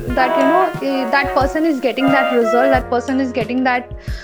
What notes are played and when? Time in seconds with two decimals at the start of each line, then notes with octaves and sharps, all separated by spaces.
0.18 D#4 E4 F#4
0.73 F#3
2.00 G3 C4 D#5 F5
2.43 E5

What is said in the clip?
that you know eh, that person is getting that result that person is getting that